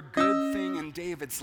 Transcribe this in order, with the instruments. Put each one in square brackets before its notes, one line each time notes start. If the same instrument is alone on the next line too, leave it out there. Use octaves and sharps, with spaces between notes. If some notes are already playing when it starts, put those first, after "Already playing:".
[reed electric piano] C#4 [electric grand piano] D#5 E6